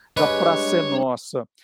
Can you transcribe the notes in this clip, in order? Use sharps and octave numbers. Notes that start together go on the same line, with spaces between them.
G2 G#3 B4 C#5 D#5